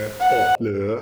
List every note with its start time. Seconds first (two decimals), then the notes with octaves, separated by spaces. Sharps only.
0.20 F#5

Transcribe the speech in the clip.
อบหรือ